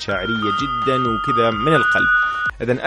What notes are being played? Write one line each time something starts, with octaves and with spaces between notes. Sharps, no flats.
F6
F6
D#6
D#6
D#6
F6
F#6
F#6